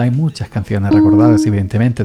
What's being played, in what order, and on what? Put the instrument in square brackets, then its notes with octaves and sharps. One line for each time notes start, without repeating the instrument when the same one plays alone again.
[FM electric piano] D#4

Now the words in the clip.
hay muchas canciones recordadas, evidentemente,